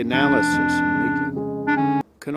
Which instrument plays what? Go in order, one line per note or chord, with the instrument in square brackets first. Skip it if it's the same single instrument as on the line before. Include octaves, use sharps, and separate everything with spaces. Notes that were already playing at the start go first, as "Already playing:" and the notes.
Already playing: [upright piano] F#2
[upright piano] F1 [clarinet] D4
[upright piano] F2
C#3
G#3
[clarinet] D4
[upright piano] D3 [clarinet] C#4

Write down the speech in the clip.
analysis in Miglin can